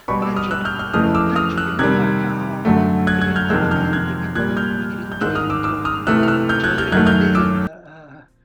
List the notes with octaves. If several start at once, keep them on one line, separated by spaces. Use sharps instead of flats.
B2 G3 B5 C#6
D6 E6
D#6 F6
E6 F#6
F6 G6
F6 G6
F2 C#3 E3 A3 D#6 F6
D6 E6
D#6 F6
E6 F#6
C3 D#3 G3 F#6 G#6
F#2 D3 F#3 A3
F#6 G#6
F#6 G#6
F6 G6
F2 C3 D#3 G#3 E6 F#6
F6 G6
F#6 G#6
A#2 G3 F#6 G#6
F6 G6
G6
G#2 D#3 G#3 E6 F#6
D#6 F6
D6 E6
D6 E6
D#6 F6
C3 E3 A3 E6 F#6
F6
E6 F#6
F6 G6
F#6 G#6
F6 G6
F#2 D#3 F#3 A3 F#6 G#6
F6 G6
D6 E6